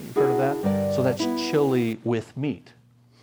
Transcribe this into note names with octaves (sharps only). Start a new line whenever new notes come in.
D4 E4 F#4 G#4 A#4
G2 D3 A#4 D5
B3 E4